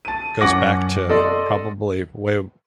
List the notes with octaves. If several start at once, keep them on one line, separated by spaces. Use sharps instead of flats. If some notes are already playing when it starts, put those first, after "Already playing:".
A5 D#7
F#2 C#4 F#5 D6 A#6
A4 D5 D#5 C6